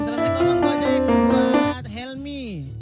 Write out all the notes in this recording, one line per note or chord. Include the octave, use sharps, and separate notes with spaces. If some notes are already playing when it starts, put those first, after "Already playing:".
Already playing: D4
E4
F4
D4
C4
A#3
C4
D4